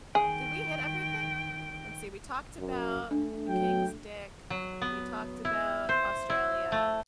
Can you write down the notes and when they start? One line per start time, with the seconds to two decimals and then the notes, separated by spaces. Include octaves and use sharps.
0.15 D#3 G#4 G5
2.59 F#2
3.11 A3 D4
3.49 F#3 G5
4.50 F#3
4.81 B3
5.45 E4
5.89 C5
6.30 E4
6.72 A3